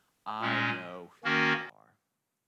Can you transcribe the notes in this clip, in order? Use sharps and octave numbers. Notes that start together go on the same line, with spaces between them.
A#2 G#3 C#4
D#3 A#3 C#4 F#4 A#4